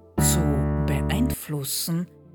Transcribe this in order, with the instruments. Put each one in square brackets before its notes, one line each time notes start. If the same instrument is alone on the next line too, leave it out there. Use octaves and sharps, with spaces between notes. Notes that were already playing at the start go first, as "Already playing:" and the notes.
[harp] D2 B6